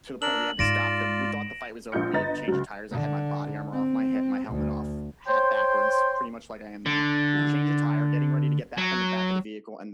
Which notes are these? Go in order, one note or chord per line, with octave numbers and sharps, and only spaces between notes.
D4 A#4 E6 F#7
G#2 G#3 F4 D5 A#6 D7 E7
A#1 F4 G6 C#7
G1 B4 D#5 A#5 A6
C#2 F#3
D3
C4
D2
C5 C#5 G5 C6
D3
F#3